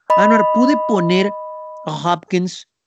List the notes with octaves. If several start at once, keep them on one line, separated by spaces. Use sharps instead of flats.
D#5 B5